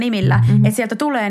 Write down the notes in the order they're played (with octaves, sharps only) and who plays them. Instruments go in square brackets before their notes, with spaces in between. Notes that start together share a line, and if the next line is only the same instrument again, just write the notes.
[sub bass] C3
A#2
C3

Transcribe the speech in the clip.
nimillä, mm-hmm. että sieltä tulee